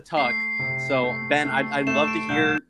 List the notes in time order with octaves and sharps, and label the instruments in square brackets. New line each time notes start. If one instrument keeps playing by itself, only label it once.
[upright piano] A3 [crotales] C7
[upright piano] C3
A3
A3
[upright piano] A3 [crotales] E7
[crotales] D7
[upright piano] C2 [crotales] G6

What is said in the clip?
Tuck. So, Ben, I'd, I'd love to hear,